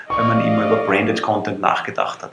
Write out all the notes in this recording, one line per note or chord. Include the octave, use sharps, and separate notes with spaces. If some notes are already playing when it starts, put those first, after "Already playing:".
D5 D#5 F5 C#6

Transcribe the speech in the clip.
Weil man immer über Branded Content nachgedacht hat.